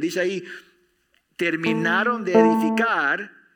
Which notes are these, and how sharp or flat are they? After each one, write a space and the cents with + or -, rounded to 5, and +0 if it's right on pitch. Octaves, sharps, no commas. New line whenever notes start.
A3 +25
A3 +20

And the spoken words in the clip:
Dice ahí, terminaron de edificar